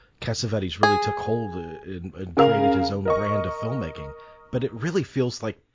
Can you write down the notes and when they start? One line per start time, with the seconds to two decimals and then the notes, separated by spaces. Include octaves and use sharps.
0.83 G#4
2.37 C#3 A#4 F5 F7
3.05 A#4 D#5 C#6